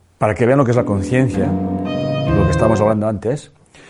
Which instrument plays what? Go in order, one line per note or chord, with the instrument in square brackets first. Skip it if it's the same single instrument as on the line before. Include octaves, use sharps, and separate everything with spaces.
[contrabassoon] E1 [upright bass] E2
[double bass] F#2 A#3 [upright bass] G3
[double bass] A1 C#3 [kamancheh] D#5
[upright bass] D#2 [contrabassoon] E3 [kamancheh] C5
[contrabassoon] F#3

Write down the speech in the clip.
para que vean lo que es la conciencia, lo que estábamos hablando antes,